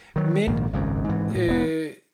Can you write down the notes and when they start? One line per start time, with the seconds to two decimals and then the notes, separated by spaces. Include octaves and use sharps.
0.16 D#3 F#3
0.47 A#1 G#2 D#3 A#3
0.73 G#1 C#2 F#2
1.09 G#2 E3
1.35 A2
1.47 E1 B3